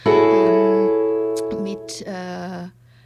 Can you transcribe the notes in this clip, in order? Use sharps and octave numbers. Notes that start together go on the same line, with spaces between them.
E4 F#4 G#4 A4 C#5